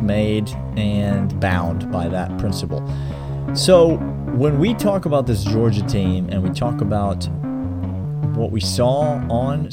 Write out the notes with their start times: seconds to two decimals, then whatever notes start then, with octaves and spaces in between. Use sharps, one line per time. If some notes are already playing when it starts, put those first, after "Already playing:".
Already playing: C2 A3
0.12 C3
0.32 C3
0.52 C2
0.72 C2
0.92 C3
1.11 C#3 A#3
1.31 F#2
1.50 F#2 B3
1.70 C#3
1.90 C#3
2.09 F#2
2.29 F#2
2.49 C#3
2.70 C#3
2.88 C#2
3.09 C#2
3.29 C#3
3.48 C#3 C#4
3.68 C#2
3.74 C#4
3.88 C#2
4.00 C#4
4.08 C#3
4.28 B2 D4
4.46 C#2
4.54 C4
4.66 C#2
4.80 D4
4.87 B2
5.06 B2
5.26 C#2
5.46 C#2 D4
5.65 B2
5.85 D3 C#4
6.05 F2 C#4
6.24 F2
6.44 D3 C#4
6.65 D3 D4
6.84 F2
7.04 F2
7.24 D3
7.43 D3 C4
7.63 F#2
7.83 F#2
8.03 D3
8.22 D3
8.42 F#2
8.63 F#2
8.82 D3
9.01 C3 B3
9.21 E2
9.41 E2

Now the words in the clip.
made and bound by that principle. So when we talk about this Georgia team and we talk about what we saw on